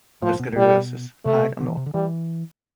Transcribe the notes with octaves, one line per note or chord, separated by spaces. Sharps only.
A2 F3
A2
B2
A2
B2 G3
C3 A3
D3
E3
C3
D3
E3 G3